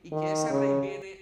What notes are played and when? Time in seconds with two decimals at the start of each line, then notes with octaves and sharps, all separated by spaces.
0.12 D#3
0.50 C#3